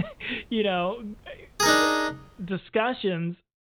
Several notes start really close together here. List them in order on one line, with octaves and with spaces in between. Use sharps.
G#4 A#4 D#4 D4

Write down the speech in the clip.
you know, discussions